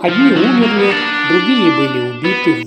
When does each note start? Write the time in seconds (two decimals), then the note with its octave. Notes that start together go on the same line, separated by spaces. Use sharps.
0.09 F3
0.36 F#3
0.63 A#3
0.78 B3
0.90 D4
2.24 B3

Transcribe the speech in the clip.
одни умерли, другие были убиты в